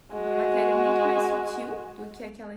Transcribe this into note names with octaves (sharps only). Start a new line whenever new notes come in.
G#3 F#4